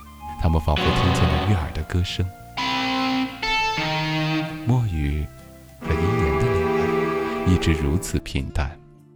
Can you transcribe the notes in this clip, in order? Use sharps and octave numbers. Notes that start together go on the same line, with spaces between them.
D#2 G#5
G2 B2 F3 F#3 B3 F#4 C6
C4 B5
A4
D#3
E3 A#3 E4 G4 G#4